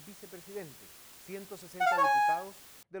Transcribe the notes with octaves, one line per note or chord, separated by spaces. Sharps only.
F#5
F5
A5
C#5
G#5